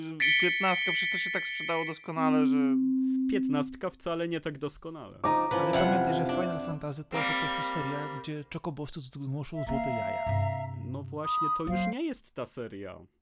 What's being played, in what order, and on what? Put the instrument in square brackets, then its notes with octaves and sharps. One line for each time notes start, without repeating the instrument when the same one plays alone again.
[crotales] A6 B6 C#7 D7 G7
[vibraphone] C4
[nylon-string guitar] F3 D#4 [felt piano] A#5 D6
[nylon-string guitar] E3 F3 C#4 [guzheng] B4
[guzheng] F2 C3 F#5 [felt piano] E5
[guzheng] D4
[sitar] G3 A#3 C4
[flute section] E5
[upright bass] D#3 A#3 [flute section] E5 F5 A#5
[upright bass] G2 C3
[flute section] B5 D#6
[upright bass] F#3 A#3 [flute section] C5 F5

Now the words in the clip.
y, piętnastka, przecież to się tak sprzedało doskonale, że... Piętnastka wcale nie tak doskonale. Ale pamiętaj, że Final Fantasy to jest po prostu seria, gdzie czekobowcy znoszą złote jaja. No właśnie, to już nie jest ta seria.